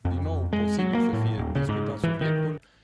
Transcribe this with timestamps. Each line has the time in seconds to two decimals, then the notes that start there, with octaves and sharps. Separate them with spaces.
0.05 F2
0.53 G#3
0.79 F#3
0.95 A#3
1.13 A2
1.38 D#1
1.55 C#3
1.69 G#2
2.04 E3
2.21 D#3